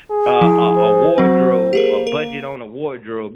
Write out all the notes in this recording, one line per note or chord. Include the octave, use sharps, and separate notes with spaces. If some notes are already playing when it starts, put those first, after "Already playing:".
G#4
F3 E4
C5
F#3 C4 F#4
A#3 G4 G#4 A#4
A#4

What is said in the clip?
uh, a, a wardrobe, a budget on a wardrobe.